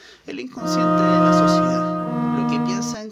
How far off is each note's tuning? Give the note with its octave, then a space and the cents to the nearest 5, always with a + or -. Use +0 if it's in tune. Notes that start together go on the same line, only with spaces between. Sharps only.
F3 +0 D#4 +0
D#3 +0 A#3 +45